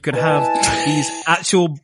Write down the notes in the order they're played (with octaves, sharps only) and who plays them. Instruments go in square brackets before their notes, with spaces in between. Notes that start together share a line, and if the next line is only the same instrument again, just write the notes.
[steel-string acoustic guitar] E4 B4 D#5 [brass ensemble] G#5 A5